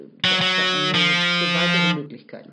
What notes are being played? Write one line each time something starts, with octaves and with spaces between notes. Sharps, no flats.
F#3
F#3
F3